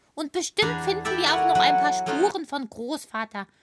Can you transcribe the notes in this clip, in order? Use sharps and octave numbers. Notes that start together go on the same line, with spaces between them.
E2 D4 G#5 A#5 B5
E4 G4 A4 D5 E5
F#4 A#4 B4 C#5 E5 F#5
F#3 B4 F#5
F#3 A3 C#4 D#4 F4 F#4